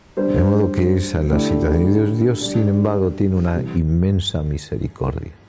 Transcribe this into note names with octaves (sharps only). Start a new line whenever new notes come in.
G3 D4 C5
D3 A3 E4 G4 D5
G3 D4 G4 D5
C3 E3 G3